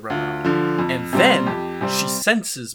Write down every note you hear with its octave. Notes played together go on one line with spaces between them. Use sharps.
D2 F4
D3 F3
F2
C3 G3 C4
F2 G4
C3 G3 C4